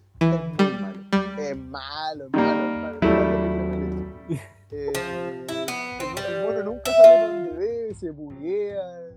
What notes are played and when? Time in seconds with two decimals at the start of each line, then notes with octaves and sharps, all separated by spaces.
0.21 E3
0.59 G3
1.13 G3
2.34 D#3 G3 A#3
3.02 D#2 F#3 G3 A3 E4
4.95 F3
5.49 E4
5.68 B3
6.00 C4
6.17 G3
6.85 E5
7.04 F4